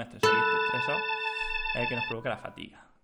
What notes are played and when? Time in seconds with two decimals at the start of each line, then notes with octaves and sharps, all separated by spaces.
0.23 A4 A5 B5 F#6